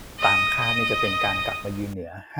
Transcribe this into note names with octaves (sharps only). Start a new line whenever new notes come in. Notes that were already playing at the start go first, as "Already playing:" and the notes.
D#5
D#5